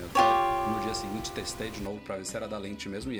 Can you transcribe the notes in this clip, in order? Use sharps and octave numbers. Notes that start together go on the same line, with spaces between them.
F4 G4 C#5